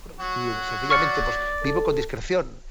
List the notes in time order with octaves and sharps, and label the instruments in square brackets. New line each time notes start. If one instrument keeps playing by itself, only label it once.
[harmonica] F#3 F#4
[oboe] D5 [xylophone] C#6 F6 C#7
[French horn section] A4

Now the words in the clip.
y sencillamente, pues vivo con discreción